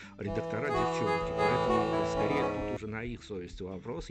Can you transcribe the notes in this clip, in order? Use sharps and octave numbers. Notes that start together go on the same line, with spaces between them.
E3
G#4
E3 F#4
G#4
A2
G#4
E3 F#4
E4
G#2 C#4
B3
C#4